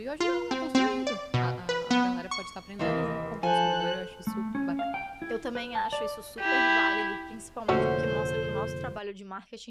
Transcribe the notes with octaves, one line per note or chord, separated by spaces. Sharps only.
F4
C4
C4
D5
B2
B4
B3
C#6
D#2 C3 E3 A#3 A#4 D#5
F3 F4 A4 C5 G#5 F#6
A3
C#4
F5
G5
E4
B4
A5
D5
E4 G4
F1 A#2 D3 A3 C#4 F#4 A4 C5